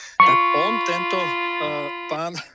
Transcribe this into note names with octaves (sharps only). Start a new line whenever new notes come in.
F4 B5 C#6